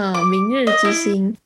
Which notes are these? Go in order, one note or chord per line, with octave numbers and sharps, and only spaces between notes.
D6
D#5
E4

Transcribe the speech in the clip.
明日之星。